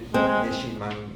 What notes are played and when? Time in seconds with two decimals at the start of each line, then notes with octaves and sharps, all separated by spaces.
0.14 G#3 C4
0.27 G#3